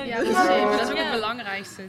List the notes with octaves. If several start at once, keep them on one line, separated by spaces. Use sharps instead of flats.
A3
F#4
F#3
G#3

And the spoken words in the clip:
Ja, Ja. precies. Maar dat is ook Ja. het belangrijkste.